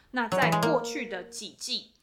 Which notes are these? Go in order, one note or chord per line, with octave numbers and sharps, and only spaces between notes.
F#3
E3
G#3
A#3